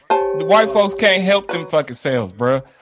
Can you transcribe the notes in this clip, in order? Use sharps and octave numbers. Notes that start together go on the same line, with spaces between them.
G4 C5 C#5 G#5 A5
F#3 B4